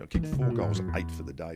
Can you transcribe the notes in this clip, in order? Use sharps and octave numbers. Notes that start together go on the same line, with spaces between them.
E3
D#3
C#3
B2
A#2
G#2
F#2
E2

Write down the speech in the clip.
I kicked four goals, eight for the day.